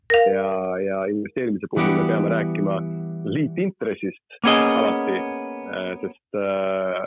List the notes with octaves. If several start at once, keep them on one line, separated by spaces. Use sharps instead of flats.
A#4 F5
E3 G3 B3 F#4 G4
A#3 B3 C#4 G#4 D#5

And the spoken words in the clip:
ja, ja investeerimise puhul me peame rääkima liitintressist alati, sest